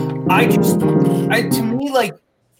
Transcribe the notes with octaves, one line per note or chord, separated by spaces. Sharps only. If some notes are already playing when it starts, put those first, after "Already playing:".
Already playing: C3 D#3
C#3 F3
D#3 G3
F3 G#3
G3 A#3
F3 G#3
D#3 G3
C#3 F3
C3